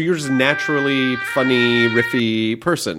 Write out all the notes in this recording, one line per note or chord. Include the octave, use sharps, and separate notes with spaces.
G4
A#4